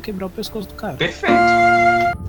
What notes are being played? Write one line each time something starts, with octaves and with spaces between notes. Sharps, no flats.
A#2 F5